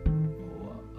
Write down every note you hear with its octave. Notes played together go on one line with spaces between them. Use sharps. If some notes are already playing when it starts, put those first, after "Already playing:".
D#3